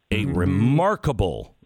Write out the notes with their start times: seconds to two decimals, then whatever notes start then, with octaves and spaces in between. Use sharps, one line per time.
0.12 G2
0.23 C#3
0.35 F#2
0.46 C#3